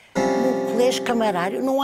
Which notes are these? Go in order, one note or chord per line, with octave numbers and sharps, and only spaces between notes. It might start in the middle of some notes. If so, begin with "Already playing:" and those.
C3 F3 G3 C4 C#4